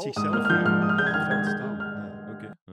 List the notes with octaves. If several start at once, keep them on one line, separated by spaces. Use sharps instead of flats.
G#2 D#6
A#3 F6
F6
F3 G6
G#2 F6
G#2 D#6
F6
G#3 G6
G#6
D#3 F6
G#3 G#6
G#3 G6
G#3
F6